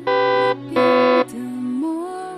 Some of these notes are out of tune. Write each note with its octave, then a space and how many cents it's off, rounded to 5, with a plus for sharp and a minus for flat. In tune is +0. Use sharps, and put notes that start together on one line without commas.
G4 +0 B4 +20
B3 +30 F4 -45 C#5 -5